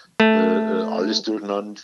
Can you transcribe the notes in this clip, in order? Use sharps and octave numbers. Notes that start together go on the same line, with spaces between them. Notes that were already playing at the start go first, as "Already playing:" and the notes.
A3